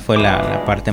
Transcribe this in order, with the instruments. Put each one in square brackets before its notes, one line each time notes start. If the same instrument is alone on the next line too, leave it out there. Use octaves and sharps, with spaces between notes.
[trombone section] G#2 B2 D4 [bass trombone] E3 [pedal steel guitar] G#3 F4 D6